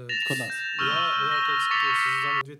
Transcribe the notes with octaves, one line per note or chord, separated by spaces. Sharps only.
A6 A#6 E7 F7
G6
C#6 E6 F6 G6 D#7 G7
A#6
C#6 D6 A6 B6 C#7 F7